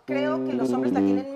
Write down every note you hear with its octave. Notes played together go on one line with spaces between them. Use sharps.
C3
B2
C3
B2
C3
B2
F#2
G2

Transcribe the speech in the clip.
creo que los hombres la tienen